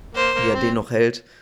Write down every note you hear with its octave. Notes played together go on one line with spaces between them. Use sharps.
A#3 C5
A#3
C4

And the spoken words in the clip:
Wie er den noch hält,